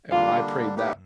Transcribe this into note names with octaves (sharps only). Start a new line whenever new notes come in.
D3 G3 A#3 D4 F4
A#3 D#4 G4 B4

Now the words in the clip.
And when I prayed that mm-hmm.